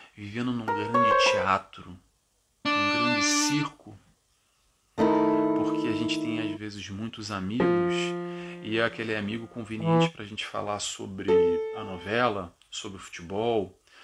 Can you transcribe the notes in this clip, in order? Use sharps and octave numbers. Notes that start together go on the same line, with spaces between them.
A#4
C#5
C5
B5
D4
D#3 A3 D#4 E4
F3
E3
A4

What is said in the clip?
vivendo num grande teatro, num grande circo, porque a gente tem às vezes muitos amigos e é aquele amigo conveniente para a gente falar sobre a novela, sobre o futebol,